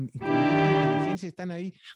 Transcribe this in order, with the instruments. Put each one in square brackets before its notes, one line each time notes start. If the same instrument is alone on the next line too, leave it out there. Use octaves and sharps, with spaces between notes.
[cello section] D#3 D4 E4 G4